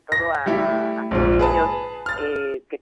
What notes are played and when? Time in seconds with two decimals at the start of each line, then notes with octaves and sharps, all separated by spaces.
0.12 A#6
0.46 G3 A3 E4 G4
1.11 A#1 G#2 F3
1.39 G#4 B4 A5
2.06 F6 A6